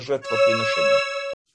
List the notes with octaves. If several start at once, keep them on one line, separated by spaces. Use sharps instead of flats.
C#5 E6